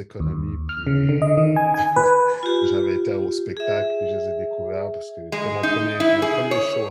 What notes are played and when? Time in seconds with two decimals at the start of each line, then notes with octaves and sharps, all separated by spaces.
0.20 D#2
0.69 F6
0.87 C#3
1.09 D3
1.22 D#5
1.37 D#3
1.56 G#5
1.74 G#5
1.96 B4
2.43 F4 G4
3.57 G#4 E5
5.32 G#3
5.63 D#4
6.00 E4
6.22 G#4
6.51 C#5